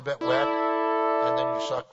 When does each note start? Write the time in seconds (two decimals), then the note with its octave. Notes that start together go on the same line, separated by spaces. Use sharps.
0.21 E4 A4 D5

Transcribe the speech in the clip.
bit wet, and then you suck